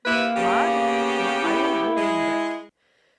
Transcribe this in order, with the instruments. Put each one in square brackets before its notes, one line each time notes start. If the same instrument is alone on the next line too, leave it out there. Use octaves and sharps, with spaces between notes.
[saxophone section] C3 E4 B4 [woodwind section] A#3
[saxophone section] C#3 B3 G4
[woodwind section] E4
[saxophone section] G#3